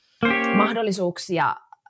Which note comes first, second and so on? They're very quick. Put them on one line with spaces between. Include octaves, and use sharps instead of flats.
A#3 C5 C#4 G4 C#5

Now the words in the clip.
mahdollisuuksia,